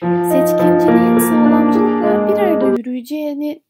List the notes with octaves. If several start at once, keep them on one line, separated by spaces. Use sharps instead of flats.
F3
D#4
F3
A#3
A#3
D4
G#4
G#3
G#3
G3